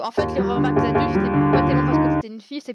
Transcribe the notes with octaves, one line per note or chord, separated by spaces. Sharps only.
D#2
G3
D3
D#2
D#2
G3
D3
D#2
D3
D#4